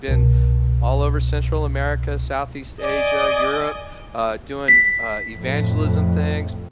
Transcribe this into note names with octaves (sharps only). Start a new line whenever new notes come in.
C2 B2
D5 D#5 G#5
B6
F2 A2